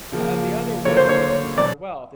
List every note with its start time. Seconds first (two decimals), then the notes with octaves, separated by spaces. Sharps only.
0.12 C#3 F3 A#3
0.85 D3 F#3 A#3 C#5
0.97 C5
1.09 C#5
1.56 B2 F#3 D5